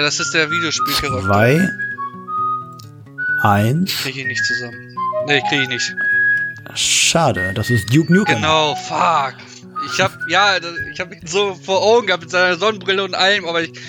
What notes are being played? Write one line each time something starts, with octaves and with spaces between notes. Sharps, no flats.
F6
F6
D#6
D#6
D#6
F6
F#6
G#6
G#6
C#6
D#6
F#6
A#6
G#6
C6
D#5
F#5
G#5
F#6
G#6
G#6
A#6
A#6
F#6
G#5
F#5
D#6
F6
F#6
G#6
G#6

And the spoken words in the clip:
Das ist der Videospielcharakter. Zwei, eins. Krieg ich nicht zusammen. Nee, krieg ich nicht. Schade, das ist Duke Nukem. Genau, fuck. Ich hab, ja, ich hab ihn so vor Augen gehabt mit seiner Sonnenbrille und allem, aber ich